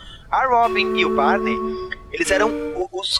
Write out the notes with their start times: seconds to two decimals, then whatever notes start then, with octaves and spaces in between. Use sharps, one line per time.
0.64 A3 F#4
2.25 D4 A#4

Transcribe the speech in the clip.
A Robin e o Barney, eles eram os